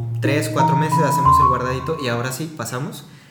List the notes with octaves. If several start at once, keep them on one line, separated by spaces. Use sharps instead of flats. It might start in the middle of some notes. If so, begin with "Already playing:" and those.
Already playing: A#2
D#4
E3 A#5
C#3 B5
E2 C6
C#6